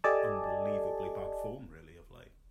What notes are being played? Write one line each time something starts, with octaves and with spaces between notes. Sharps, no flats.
G4 A4 D5 D#5 G#5 A5